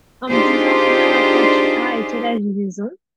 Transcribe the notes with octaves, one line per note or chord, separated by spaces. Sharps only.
D4 D#4 F4 G4 G#4 C5